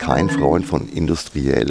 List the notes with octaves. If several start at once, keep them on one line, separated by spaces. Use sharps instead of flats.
B3
E3
D3
C#4
D4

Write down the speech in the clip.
kein Freund von industriell